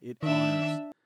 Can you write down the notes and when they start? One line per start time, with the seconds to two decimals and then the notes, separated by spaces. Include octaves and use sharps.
0.23 D#3 D4 E5